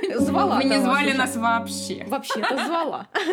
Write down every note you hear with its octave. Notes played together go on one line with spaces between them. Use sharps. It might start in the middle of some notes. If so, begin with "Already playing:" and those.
G2 C#4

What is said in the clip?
Звала. Вы не звали нас вообще. Вообще-то звала.